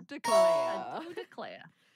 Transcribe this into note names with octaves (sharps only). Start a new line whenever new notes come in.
E4 A#4 C#5 F#5